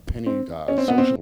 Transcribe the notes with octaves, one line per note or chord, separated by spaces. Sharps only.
C4
C#4
C4
B3
C4